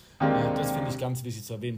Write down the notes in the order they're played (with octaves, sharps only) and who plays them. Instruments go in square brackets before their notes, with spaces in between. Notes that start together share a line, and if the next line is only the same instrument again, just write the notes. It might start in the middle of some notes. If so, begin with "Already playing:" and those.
[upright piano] D#2 D#3 G#3 A#3 C4 D4